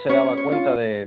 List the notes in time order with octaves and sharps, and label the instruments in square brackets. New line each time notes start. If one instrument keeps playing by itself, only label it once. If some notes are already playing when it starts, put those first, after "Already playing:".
Already playing: [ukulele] B4
C#4 C#5
C#5
F4